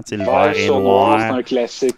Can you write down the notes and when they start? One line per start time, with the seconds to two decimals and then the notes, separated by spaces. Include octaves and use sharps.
0.20 E5
0.28 D5
0.36 C5
0.43 A#4
0.50 A4
0.78 G4
1.07 E4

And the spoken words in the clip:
Tu sais, le Vert vert et noir. c'est un classique.